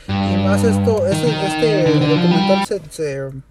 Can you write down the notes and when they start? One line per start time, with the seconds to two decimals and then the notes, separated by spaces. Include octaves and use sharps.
0.09 G2
1.12 D#3
1.27 D#3
1.86 D3
2.01 D3
2.16 F3
2.31 G3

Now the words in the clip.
y más esto, este, este documental se, se,